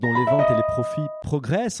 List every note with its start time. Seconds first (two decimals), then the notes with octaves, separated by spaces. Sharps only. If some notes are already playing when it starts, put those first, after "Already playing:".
0.03 A#5
0.15 B5
0.27 E5
0.39 D#5